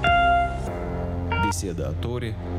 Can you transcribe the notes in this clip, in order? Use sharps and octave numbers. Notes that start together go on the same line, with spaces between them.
F5
A#4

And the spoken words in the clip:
Беседа о Торе